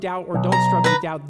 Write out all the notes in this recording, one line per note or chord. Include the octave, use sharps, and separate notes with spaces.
B1
A#5
B4 A#5